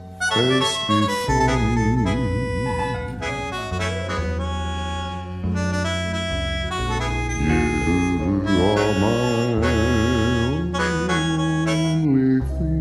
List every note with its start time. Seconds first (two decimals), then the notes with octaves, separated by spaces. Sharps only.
0.21 F#5
0.31 A4 C#5 E5
0.50 D5
0.61 A4 C#5 E5
0.89 C#5
1.01 C#5
1.08 B4
1.29 A4
1.40 A4
1.48 B3 E4 G#4
1.76 A4
1.97 A4
2.06 E4 G#4 B4
3.21 B3 E4 G#4
3.52 F#4
3.72 F#4
3.80 A3 C#4 E4
4.09 E3 G#3 B3
4.39 C#4
5.55 D4
5.73 D4
5.84 E4
6.13 E4
6.71 F#4
6.90 A4
7.00 B3 E4 G#4
7.29 G#4
8.46 E4
8.76 F#3 A3 C#4
9.62 F#3 A3 C#4
10.74 C#4
10.79 E3 G#3 B3
11.08 F#3 A3 C#4
11.38 C#4
11.66 A3 C#4 E4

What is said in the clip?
face before me.